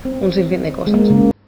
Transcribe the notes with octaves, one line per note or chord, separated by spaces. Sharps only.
C4
G#3
A#3
C#3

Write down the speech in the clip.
un sinfín de cosas.